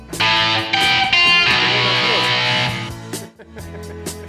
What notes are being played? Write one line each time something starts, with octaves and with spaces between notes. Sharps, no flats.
A2
B3 G5
F4
B1 B2